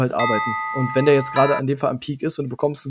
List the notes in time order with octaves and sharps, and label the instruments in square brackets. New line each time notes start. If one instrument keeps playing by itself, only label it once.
[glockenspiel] A5 D#6 B6 C7
B5 E6 G#6 A6 D7